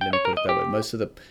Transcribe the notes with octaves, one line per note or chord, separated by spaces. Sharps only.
G5
C#5
A#4
D#5
G4